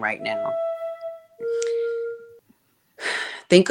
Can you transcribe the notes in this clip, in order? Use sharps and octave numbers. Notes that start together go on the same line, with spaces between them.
E5
A#4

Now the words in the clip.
right now. Think